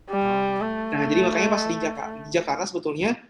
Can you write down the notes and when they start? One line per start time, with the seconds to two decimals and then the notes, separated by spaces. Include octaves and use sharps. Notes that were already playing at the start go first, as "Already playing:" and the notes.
0.10 G3
0.61 A3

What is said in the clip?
Oh. Nah, jadi makanya pas di Jakarta, di Jakarta sebetulnya